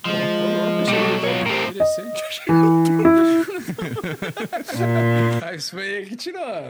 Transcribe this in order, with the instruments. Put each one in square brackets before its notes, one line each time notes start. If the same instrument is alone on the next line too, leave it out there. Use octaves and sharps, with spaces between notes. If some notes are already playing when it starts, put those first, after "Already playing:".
[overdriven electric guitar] F3 [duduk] G#3
[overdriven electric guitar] B2 F#3 [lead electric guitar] G3 A4
[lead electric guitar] F4 C#5
[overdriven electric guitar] A2 C4 [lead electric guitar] G4 A#4
[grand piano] D#5
E3
E4
[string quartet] A#2